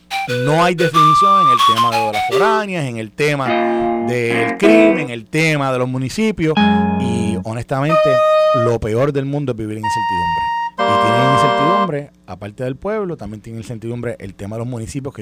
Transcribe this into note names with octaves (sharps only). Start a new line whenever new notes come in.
G5
B4
B4
D6
C#6
C6
G#5
F#5
G4
A#2 F4 D#5
F#2 A#3
E2 D#3 B3 E4
F#2 G#3 G#5
D#5
A#5
G3 A#3 C5 C6